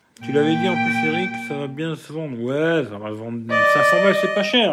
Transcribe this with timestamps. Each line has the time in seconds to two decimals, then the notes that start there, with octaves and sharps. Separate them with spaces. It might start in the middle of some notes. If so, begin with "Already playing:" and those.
0.22 A#2 G5
3.50 D5 D#5